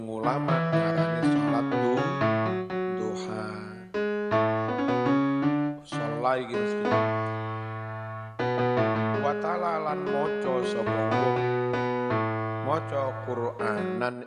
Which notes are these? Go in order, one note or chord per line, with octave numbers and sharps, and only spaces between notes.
D3 D4
E3 E4
E3 E4
E3 E4
D3 D4
D4
C#3 C#4
B2 B3
C#3 C#4
A2 A3
F#3
F#3
G#3
A2 A3
B3
C#4
B2 B3
C#3 C#4
D3 D4
D3 D4
G#3
B3
A2 A3
B2 B3
B2 B3
A2 A3
A2 A3
G#3
F#3
G#3
G#3
F#3
G#3
A2 A3
B2 B3
B2 B3
B2 B3
A2 A3
G#3
F#3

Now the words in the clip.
ulama ngarani salat du duha. Sholat iki mesti ini. Wa ta'ala lan maca sapa wong. Maca Qur'anan